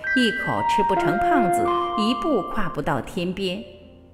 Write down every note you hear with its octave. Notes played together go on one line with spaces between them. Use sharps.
G6 B6
A#5
F4 F5
C6 D6